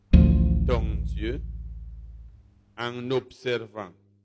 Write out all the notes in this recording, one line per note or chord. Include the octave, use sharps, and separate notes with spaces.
A1 D2 F3